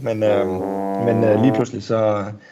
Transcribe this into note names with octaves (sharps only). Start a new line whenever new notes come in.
F#2
G2
A2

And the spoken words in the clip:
Men, uh, men uh, lige pludselig så,